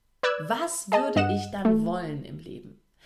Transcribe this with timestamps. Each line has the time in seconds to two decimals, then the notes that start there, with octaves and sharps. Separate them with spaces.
0.23 B4 D5 E6 F#6 G#6
0.92 G#4 D#5 A5
1.16 G2 D#5 F#5 E7
1.65 A3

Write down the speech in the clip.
was würde ich dann wollen im Leben?